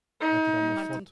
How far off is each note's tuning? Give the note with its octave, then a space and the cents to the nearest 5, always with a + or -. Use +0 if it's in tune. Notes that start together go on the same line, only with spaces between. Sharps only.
D#4 +30